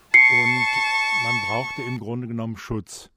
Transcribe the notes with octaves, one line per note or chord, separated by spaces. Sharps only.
A5 C#6 C7 C#7